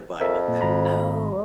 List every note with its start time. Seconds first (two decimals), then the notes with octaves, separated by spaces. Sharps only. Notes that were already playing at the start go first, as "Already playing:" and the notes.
0.20 F2 A#4 E5
0.48 A#2
0.61 G#1 A#5 B5